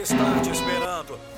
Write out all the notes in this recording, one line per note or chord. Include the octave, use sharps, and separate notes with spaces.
E2 C3
B4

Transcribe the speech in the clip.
está te esperando.